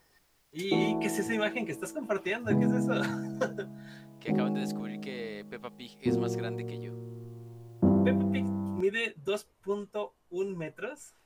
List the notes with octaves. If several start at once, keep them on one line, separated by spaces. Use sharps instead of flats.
E3 A3 D4 F#4
C#3 E3 G#3 B3 E4
D#3 G#3 C#4 F#4
A#2 F#3 A#3
G2 E3 G3 C4 F4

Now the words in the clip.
¿Y, y qué es esa imagen que estás compartiendo? ¿Qué es eso? Que acaban de descubrir que Peppa Pig es más grande que yo. Peppa Pig mide 2.1 metros.